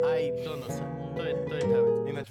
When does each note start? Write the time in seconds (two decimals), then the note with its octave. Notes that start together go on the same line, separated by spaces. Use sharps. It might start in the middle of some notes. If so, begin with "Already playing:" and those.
Already playing: E2 B2 G3 B4
0.68 D#2 C#3 E3 C#5
1.16 B4
1.32 C#5
1.47 B4
1.63 A#2 G3 A#4
1.87 G#4